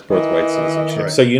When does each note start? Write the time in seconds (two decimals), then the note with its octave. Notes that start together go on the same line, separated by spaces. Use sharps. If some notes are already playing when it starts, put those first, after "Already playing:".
0.10 D#3 E3 D#5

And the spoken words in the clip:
birthright citizenship. Right. So you